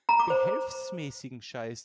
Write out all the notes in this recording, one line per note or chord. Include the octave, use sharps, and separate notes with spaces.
A#5
D6
C5